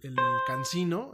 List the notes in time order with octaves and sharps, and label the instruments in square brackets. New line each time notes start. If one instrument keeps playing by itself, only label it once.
[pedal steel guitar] C5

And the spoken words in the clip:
el cancino,